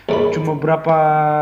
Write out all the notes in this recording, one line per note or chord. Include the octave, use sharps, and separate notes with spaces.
D#2 G#2 B5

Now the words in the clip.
cuma berapa